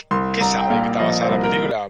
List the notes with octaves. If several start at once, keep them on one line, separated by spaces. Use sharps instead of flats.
C2 C6
C2 A#5
G5
A#2 F5
F3 D#5
C5
C2
A#4